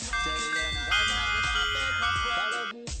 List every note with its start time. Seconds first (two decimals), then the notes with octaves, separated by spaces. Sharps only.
0.13 D6 G6 C7
0.53 G6 B6
0.91 D#6 F6 F#6 C7 D#7 G7
1.55 F6 F#7 G7
2.02 D6 F#6 C#7